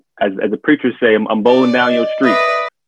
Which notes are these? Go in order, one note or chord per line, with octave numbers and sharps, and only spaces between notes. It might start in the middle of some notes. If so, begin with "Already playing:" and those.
D5
D#5
B4 D5 E5 D#6 A#6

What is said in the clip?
as as the preachers say, I'm, I'm bowling down your street.